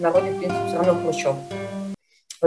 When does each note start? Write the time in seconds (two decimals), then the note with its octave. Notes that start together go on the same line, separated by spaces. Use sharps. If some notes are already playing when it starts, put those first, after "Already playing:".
0.15 G4
0.49 F4
0.84 F4
1.51 G3